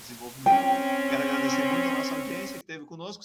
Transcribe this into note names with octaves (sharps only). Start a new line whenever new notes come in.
C4 C#4 G5